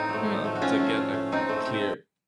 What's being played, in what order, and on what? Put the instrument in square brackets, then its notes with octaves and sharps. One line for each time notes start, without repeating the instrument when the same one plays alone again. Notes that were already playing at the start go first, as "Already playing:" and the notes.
Already playing: [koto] A2 C4 D#4
F#3 A3
A2
F3 A3
F#4
A2 C#4 F4
F3 A3
A2
A3
A2 C4 D#4
A3
C3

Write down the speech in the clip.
Mm. Uh, to get a clear,